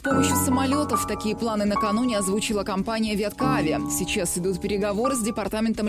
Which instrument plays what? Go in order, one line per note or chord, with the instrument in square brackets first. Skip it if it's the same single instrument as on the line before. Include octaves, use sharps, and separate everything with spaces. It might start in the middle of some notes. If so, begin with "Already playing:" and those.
[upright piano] F#6
F#1 F#2 D3 E6
B5
B5
C#6
D6
C#6
D2 D3 C#6
D6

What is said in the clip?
помощью самолетов. Такие планы накануне озвучила компания «Ветка Авиа». Сейчас идут переговоры с Департаментом